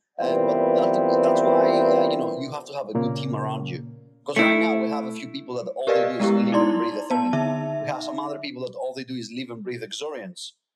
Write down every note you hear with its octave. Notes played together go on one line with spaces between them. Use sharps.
A#2 E3 G3 B3 C4
A#2 C#3 A#3 C#4
A3 E4
G4 A#4 B4 D5 D#5 F5
G#3 B3 E4 G4
D#4 E4 D5 C6
B3 A5
D3 D#4 E5